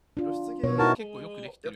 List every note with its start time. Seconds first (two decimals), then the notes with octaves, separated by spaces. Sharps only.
0.17 D4 F4
0.63 B2 B3 C#5
0.79 D#4 E4 F#4 A#4 A5